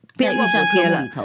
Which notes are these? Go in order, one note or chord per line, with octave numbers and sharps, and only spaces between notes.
G#5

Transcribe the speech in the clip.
编预算贴了，